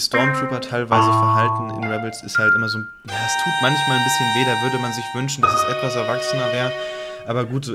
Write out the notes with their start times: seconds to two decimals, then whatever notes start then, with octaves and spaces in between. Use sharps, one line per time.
0.13 C4
0.92 A2
1.82 F5
2.35 F6
3.08 G5 A#5
5.43 F#4 D#5 D#6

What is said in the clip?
Stormtrooper teilweise verhalten in Rebels ist halt immer so, ja, es tut manchmal ein bisschen weh, da würde man sich wünschen, dass es etwas erwachsener wäre. Aber gut, so